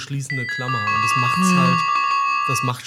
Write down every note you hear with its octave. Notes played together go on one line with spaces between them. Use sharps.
B6
G#6
D6
C#6
D6
C#6
D6
C#6
D6
C#6
D6
C#6
D6
C#6
D6
C#6
D6
C#6
D6
C#6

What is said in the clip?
schließende Klammer. Und das macht's mhm. halt, das macht